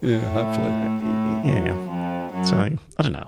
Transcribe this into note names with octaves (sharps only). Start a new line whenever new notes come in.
A2 A3
A2 A3
F#2 F#3
F2 F3
F#2 F#3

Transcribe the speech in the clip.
Yeah, hopefully. Yeah. So I don't know.